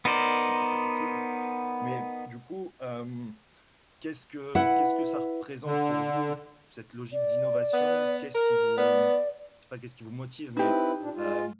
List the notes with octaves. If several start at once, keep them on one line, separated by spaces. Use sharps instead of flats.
B3 D#4 A#4 C5 D5
E4 B4 F#5
D3
D5
B3
A#4
B3 D5
C4 D#4 E4 G4 B4
A#2 D4
G#3 F4